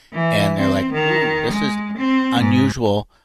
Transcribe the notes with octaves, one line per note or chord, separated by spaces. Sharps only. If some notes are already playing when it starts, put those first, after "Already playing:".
E3
C4
D#3
G#3
C4
G#2